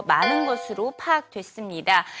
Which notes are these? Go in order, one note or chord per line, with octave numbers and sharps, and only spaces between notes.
B4 F5 G5 C6 F#6 A6